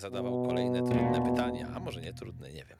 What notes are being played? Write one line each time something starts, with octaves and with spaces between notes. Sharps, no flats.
B2
E1 A#2